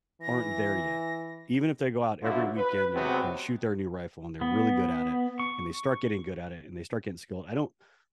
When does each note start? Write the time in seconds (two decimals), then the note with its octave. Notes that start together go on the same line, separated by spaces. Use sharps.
0.21 E3 A#6
2.22 B2 D3 F#3 A3 E4 F4
2.57 B4
2.94 C3 F#3 G#3 B3 C4
4.41 B3
5.39 C#6